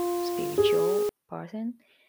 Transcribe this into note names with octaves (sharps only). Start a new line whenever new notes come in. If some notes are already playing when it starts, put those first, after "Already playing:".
Already playing: F4
G#4